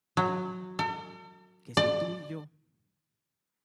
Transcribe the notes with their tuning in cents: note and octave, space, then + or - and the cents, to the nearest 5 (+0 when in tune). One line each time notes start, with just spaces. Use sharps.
F#3 -10
A4 +45
D5 +30